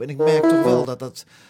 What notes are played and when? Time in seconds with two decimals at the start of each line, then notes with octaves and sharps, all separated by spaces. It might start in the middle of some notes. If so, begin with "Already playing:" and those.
0.19 D#3
0.43 E4
0.64 B2